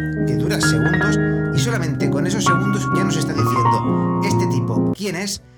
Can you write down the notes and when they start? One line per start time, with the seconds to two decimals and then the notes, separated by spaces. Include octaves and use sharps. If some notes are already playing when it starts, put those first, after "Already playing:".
Already playing: D#2 G6 A#6
0.16 D#3 G#3
0.62 D#2 F6 G#6
0.86 G#6
0.94 A#6
1.01 F6 G#6
1.08 D#3 G#3
1.54 C3
2.00 D#3 G3 C#4 F4
2.46 C3 C#6 F6
2.92 D#3 G3 C#4 F4
3.37 A#2 D#6
3.47 C#6
3.56 C6
3.65 A#5 C#6
3.84 F3 G#3 C4
4.30 A#2
4.75 F3 G#3 C4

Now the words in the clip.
que dura segundos y solamente con esos segundos ya nos está diciendo este tipo quién es,